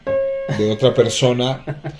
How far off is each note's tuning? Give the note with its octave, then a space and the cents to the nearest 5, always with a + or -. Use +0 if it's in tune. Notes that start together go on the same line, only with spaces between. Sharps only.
C#5 -40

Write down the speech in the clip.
de otra persona,